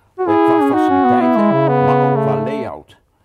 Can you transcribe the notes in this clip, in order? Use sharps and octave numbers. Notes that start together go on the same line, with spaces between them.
F#4
E4 G#4
C#4
D#4 F#4
C#4
B3
B3 E4
G#3
C#3
B3
A3